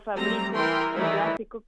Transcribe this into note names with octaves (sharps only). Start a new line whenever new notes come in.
F#3 G3 A3 C4 A#5
E3 A#4 G5 C6
D#3 E3 G3 A3 D#4 E4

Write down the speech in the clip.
fabrico el plástico,